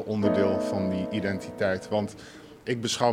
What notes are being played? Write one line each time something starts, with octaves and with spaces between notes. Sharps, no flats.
A3 B3 D#4 C#5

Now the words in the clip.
onderdeel van die identiteit. Want ik beschouw